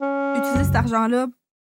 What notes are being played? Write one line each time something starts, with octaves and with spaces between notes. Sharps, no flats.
C#4
C#2 F#2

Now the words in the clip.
utiliser cet argent-là